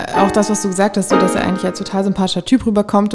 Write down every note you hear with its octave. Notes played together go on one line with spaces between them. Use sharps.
D#4 F#4 G#4 A5
A#3 C4 D#4 G#4 A#4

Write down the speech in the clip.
auch das, was du gesagt hast, so dass er eigentlich als total sympathischer Typ rüberkommt